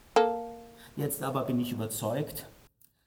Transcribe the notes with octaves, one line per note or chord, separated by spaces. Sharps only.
A#3 A4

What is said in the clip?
Jetzt aber bin ich überzeugt,